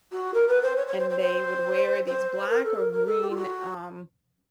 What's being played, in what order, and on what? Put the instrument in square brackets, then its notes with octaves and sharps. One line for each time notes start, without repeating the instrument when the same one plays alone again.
[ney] F#4
A#4
B4
C5
C#5
C#5
C5
C5
C5
C5
A#4
A4
A#4
A#4
A4
G4
F4
F#4